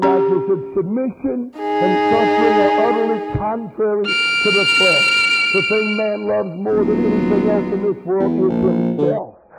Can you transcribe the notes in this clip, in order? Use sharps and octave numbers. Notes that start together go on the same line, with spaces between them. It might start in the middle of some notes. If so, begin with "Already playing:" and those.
C#4 G4
D#4 G#4
F6 D7
D#1 F#3 B3 F4
E2
A#1
D3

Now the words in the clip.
Maxwell said, submission and suffering are utterly contrary to the flesh. The thing man loves more than anything else in this world is himself.